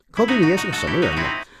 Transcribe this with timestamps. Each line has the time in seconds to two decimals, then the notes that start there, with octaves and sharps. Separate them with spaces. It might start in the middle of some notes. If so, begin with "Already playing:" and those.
0.17 E4
0.28 D#4 F#4
0.42 D#4 F#4
0.57 D#4 F#4
0.72 F#4 A4
0.87 E4 G4
1.02 D#4 F#4
1.12 C4 E4 F#4
1.25 D#4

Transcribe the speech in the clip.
考底利耶是个什么人呢？